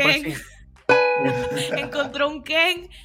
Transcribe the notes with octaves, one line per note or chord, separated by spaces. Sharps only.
B4 G#5